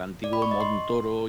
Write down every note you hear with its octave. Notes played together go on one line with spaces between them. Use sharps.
D5
B5
C#6
D#5
C6